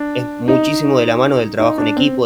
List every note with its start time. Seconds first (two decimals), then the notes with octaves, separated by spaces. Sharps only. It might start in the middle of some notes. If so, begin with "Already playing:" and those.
Already playing: D4
0.48 D#4
1.59 D#4
1.78 D4
1.97 C4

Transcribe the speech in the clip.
es muchísimo de la mano del trabajo en equipo,